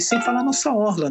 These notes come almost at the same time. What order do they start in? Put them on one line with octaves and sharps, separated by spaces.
F5 G4 A4 F4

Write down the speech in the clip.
sem falar nossa orla,